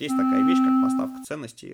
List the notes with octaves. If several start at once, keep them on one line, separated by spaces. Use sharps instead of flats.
C4